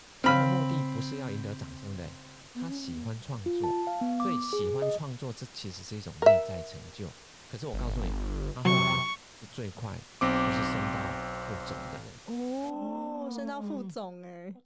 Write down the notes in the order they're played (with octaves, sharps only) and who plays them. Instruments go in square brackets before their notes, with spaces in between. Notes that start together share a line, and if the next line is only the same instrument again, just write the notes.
[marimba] C#3 F5 F6 [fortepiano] C4 B5
[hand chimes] F4
A5
F5
B3
D6
G#4
D#5
[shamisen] A#4 E5
[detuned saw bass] G1
[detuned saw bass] C3 [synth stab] F#3 [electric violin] C#6
[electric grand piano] B1 C4 D6